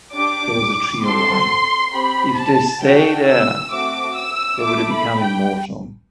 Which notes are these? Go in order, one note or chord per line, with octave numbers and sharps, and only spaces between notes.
D4 G4 D6
C4 F#4 A4 C6
C4 G4 B5
A5
D4 F#4 A4 G5
E6
A3 C4 F#4 D6
E6
A3 E4 A4 D6
B5
G5